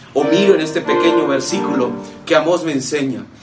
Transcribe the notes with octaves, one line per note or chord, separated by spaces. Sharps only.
C4 E4 A#4 D5
A#3 D4 F4 C5
D3 G3 A#3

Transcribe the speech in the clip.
o miro en este pequeño versículo que Amós me enseña.